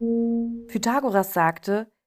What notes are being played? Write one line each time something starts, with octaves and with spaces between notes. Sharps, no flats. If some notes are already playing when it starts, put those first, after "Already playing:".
Already playing: A#3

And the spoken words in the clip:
Pythagoras sagte,